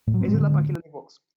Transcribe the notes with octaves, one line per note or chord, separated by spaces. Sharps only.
A2
F#3
C4
G#3
D3